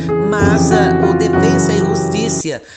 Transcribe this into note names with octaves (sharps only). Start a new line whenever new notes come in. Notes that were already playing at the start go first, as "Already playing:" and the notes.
Already playing: F2 C#3 E3
G#4
F2 C#3 E3 G4
F#4
F4
F#2 C#3 E3 F#4
G4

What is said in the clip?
mas uh, o Defensa e Justiça,